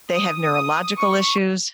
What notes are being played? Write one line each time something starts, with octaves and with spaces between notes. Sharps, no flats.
D#6
D#6
C#6